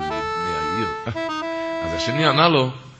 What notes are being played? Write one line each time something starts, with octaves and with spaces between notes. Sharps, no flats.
G4
E4 A4
E4
D#4
E4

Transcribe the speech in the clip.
לבני העיר. אז השני ענה לו,